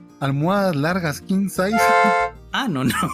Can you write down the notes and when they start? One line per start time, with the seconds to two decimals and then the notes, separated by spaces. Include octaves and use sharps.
1.73 F5
1.76 A4
1.79 C5